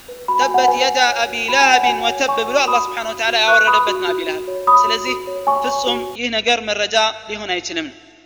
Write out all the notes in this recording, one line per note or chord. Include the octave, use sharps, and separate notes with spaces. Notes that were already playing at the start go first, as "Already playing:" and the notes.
B4
F#4 B5
G#5
F#4
F#5
B4 G#5
B4
C#5
F#4
F#4 B5
G#5
C#5 F#5
F#4 G#5
C#5
C#5 G#5 C#6
F#4
F#4 B5 D#6
F#4
F#4
F#4
B4 C#6 F#6
B4 B5 D#6
F#4
F#4
F#4
C#5
C#5 B5 D#6
F#4
F#4
C#5
C#5 G#5 C#6
C#5
F#4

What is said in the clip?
تبت يدا أبي لهب وتب بلو الله سبحانه وتعالى أورى ربتنا أبي لهب سلزيه في الصم يهنا قر من رجاء لهنا يتنمنا